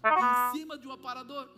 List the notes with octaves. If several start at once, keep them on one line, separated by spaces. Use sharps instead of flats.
A3
D#4
F#4
B3